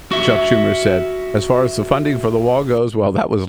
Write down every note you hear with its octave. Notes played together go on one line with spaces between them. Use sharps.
F#4 E5